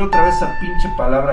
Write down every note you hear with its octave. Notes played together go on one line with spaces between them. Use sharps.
A5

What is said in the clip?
otra vez esa pinche palabra